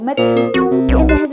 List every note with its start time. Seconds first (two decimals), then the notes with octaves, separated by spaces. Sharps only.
0.17 A#2 C5
0.37 A#4
0.54 F2 F#4
0.71 C3
0.89 B1
1.09 G4 F#6